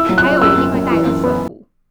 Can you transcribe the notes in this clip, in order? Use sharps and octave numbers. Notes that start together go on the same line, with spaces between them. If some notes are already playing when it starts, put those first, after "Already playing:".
Already playing: E4 E6
F#3
F#6
C#4
F#2 E6
F#2
F#2
E3
F#2
B3